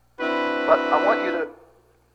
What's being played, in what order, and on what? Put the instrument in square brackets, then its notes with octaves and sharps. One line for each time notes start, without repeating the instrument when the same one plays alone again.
[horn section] C4 D4 E4 F#4 B4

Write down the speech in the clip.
But I want you to